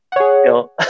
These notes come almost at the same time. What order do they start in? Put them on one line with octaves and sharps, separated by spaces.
F#5 C#5 G#4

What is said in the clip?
Jo.